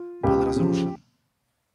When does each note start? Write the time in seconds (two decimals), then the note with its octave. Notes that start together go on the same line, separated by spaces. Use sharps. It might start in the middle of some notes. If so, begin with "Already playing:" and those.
Already playing: F4
0.23 C#2 G4
0.56 C#3 F3